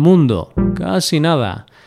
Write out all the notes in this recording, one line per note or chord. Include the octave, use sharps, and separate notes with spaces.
A#1 A#2 G3